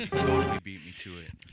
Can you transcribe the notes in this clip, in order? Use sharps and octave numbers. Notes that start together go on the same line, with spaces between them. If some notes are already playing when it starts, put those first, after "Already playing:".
F2 C#3 G#3 G4